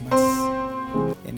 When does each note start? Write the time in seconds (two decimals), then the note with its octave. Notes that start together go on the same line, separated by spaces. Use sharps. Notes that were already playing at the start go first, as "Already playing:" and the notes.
Already playing: A#2
0.11 C4 C5
0.94 C3 E3 G#3